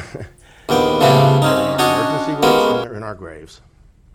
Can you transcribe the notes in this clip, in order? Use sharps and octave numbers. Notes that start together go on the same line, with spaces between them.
A#1 D#2 B3 G5
C#3 F3 G3 A3 B3 G4
C4 C#4 D#4
C#4 D4 F#4 C#5 D#5
G#3 A#3 B3 C#4 F#4 G4